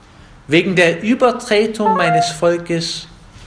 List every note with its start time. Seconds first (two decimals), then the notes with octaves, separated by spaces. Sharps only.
1.85 A4
1.96 C#5
2.06 F5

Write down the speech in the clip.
Wegen der Übertretung meines Volkes